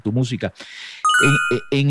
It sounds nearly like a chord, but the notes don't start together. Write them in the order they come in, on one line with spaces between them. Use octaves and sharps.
D#6 F#7 F#6 F6 D#7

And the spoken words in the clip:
tu música. En, en